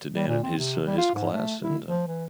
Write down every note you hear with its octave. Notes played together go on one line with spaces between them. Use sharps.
G3
A#2
C4
C3
G3
F4
G#2
A3
E4
F3
E3